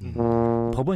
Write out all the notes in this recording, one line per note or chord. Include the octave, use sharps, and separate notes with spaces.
A#2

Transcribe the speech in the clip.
음. 법원